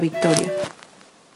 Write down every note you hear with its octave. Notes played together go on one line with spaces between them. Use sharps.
F#4 E5
D5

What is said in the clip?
victoria.